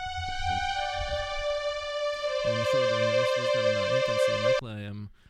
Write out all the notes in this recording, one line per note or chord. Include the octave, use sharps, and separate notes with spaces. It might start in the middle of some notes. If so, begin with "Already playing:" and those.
Already playing: F#5
G5
D5
C5